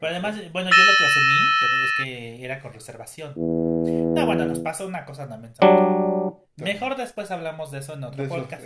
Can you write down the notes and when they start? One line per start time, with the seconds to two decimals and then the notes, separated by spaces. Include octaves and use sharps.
0.71 E6 A6 A#6 D#7 E7 G7
3.37 E2
5.62 F#3 G3 D4